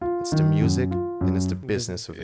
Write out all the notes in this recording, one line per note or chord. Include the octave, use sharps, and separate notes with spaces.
F4
D#3
F#2
F4
F#2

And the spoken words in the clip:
It's the music and it's the business of it.